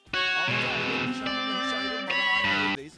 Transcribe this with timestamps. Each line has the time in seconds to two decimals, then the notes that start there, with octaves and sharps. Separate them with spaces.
0.14 F#4 C#5
0.48 B2 G#3
0.81 C4
1.27 D5
2.11 C#5 B5
2.44 G2